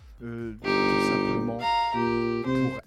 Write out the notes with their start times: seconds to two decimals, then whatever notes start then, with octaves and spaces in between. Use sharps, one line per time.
0.64 G1 D#4 G4
1.60 F5 A#5
1.94 A#2 G4
2.46 C3 C5